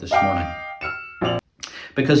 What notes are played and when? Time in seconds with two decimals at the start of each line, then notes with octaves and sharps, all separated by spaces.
0.11 D#5 F5 G5 D6
0.81 E6 F6 C#7 E7
1.21 A#1 C4 D5 F7 F#7